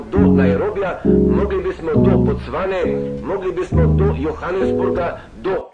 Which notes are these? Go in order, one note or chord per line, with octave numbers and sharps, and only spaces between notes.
F#1 F#2 C#3
C#2 C#3 F#3 D#4 F#4
C#2 B2 F#3
C#3 G#3 C#4 G#4 B4
D#2 D#3 G#3
G#2 G#3 B3 F#4 B4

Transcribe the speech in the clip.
do Nairobija, mogli bismo do Pocvane, mogli bismo do Johannesburga, do